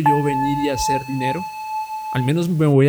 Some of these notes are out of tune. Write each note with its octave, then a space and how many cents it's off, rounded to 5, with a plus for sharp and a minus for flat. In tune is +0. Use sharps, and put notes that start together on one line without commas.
A5 -25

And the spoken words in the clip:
yo venir y hacer dinero al menos me voy